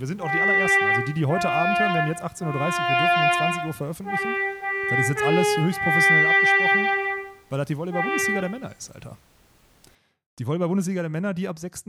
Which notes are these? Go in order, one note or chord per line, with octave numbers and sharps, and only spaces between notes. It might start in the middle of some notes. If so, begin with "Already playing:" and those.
G4
F4
F4
G4
G4
G#4
G4
G4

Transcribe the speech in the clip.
Wir sind auch die allerersten. Also die, die heute Abend hören, wir haben jetzt 18.30 Uhr, wir dürfen um 20 Uhr veröffentlichen. Das ist jetzt alles höchst professionell abgesprochen, weil das die Volleyball-Bundesliga der Männer ist, Alter. Die Volleyball-Bundesliga der Männer, die ab 6.